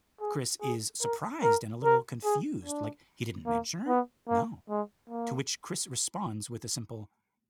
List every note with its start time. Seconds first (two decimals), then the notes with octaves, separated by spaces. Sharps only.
0.21 G#4
0.61 G#4
1.02 A#4
1.43 A#4
1.84 A#4
2.25 G#4
2.65 D4
3.47 A#3
3.88 B3
4.28 A#3
4.69 G#3
5.10 A#3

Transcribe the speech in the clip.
Chris is surprised and a little confused. Like, he didn't mention her? No. To which Chris responds with a simple,